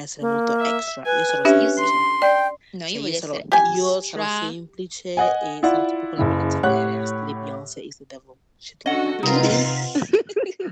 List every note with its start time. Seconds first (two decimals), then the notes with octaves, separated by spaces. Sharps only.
0.21 A#3
0.59 E5
1.06 B4 G#5
1.45 C#4 D4 G4 E5
1.78 C6
2.22 D5 G5
3.52 G4 G#5
5.17 D#5 F#5 G#5
5.63 E4 F4 D5 F#5
6.18 F#1 C#3 E4
6.63 A2 G4 C#5 F#5 F#6
8.86 C#4 D4 F#4 A4 D#5 F#5
9.23 C3 C4 D#4 F4 A#4 B4